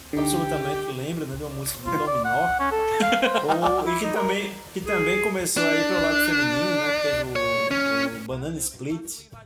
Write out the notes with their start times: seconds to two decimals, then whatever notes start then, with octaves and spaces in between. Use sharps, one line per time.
0.13 D3 D#4 G4
1.86 F4
2.07 D5
2.25 F#5
2.59 C#4
2.72 A4
3.02 F5
3.26 C5
3.48 D#4
3.63 D5
3.86 E4
4.03 D#4
4.16 A#4
4.87 G#4
5.57 D4
7.36 C#5
7.71 C#4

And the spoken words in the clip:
absolutamente lembra né, de uma música de Dominó. Ou, e que também, que também começou aí pro lado feminino, né? Que teve o, o Banana Split.